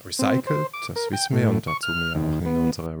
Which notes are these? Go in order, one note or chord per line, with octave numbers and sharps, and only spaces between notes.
C4
C5
D6
A#4
G5
A2
C#6
F6
D#2
B3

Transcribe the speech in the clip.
recycelt, das wissen wir und dazu mehr auch in unserer